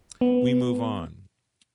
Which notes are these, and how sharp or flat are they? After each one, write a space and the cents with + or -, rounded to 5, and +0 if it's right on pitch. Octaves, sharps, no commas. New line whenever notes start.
B3 +10